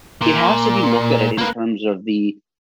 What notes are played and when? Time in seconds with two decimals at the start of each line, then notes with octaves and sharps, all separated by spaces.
0.22 A#2
1.38 A#3 B4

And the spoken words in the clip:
It has to be looked at it in terms of the